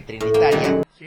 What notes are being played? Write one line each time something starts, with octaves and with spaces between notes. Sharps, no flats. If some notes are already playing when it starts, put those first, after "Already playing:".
A2
A#3 G5
A#2 D3 D#3 G3 G#3 A#3
F#2 F#3 F#5